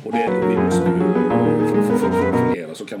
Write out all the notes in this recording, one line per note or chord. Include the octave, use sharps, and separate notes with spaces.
A#3 G#5
F#3 B4
F#3 A#4
F#2 G#4
F3 A#4
B4
F3 A#4
F#3 G#4
B3
A#2
D#3
D#3
G#3
B3 A#4
A#4
F#2
A#4
F#2 B4
B2 A#4